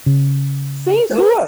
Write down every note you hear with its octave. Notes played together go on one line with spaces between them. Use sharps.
C#3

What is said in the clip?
Sim, Então sua.